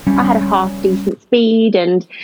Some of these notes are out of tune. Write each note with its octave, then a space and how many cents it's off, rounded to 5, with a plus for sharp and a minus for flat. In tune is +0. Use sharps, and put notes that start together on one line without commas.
G3 +0 C#4 +0